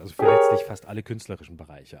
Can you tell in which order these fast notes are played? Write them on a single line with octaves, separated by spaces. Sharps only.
G4 G#4 A#4 C#5